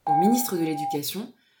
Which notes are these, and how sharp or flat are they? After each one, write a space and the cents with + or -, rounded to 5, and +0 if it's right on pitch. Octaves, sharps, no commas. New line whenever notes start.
G5 +35